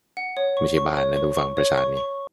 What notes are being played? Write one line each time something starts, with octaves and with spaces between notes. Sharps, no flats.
F#5
C#5
C#6
C#6
C#5
C#6
C#6
C#5
C#6
C#6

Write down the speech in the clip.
ไม่ใช่บ้านนะทุกฝั่งประสาทนี่